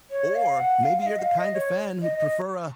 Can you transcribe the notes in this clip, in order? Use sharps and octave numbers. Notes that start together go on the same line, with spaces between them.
C#5
F5
F#5
F5
F5
D#5
F#5
F5
D#5
C#5
D#5
D#5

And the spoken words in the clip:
Or maybe you're the kind of fan who'd prefer a